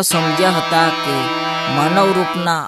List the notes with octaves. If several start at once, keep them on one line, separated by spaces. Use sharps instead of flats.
E3 D#4 E4 G5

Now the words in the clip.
સમજ્યા હતા કે માનવ રૂપના